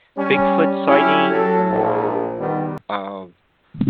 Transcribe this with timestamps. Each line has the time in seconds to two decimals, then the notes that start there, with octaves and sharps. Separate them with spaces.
0.17 G3 C#4
0.87 F#3 C#4 E4 G4
1.30 F#3 A4
1.69 A#1
2.39 D#3 G3 B3